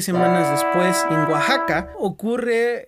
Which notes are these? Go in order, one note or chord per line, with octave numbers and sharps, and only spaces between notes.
E4 C#5 D5 F#5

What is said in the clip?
semanas después en Oaxaca ocurre